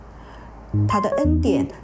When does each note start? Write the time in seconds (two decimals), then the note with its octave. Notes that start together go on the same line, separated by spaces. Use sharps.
0.74 G#2
0.90 C6
1.12 C#5
1.25 E2
1.47 C#4